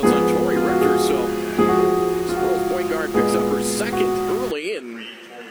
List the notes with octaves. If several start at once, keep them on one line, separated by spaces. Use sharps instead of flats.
G#2 F3 B3 G#4
F4
F#4
G#4
G#2 F3 G#3 G#4
F#4
G#4
F4
F#4
A#2 G#3 B3 G#4
F#4